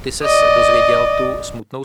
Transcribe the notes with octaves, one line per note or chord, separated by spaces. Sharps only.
D5 D#5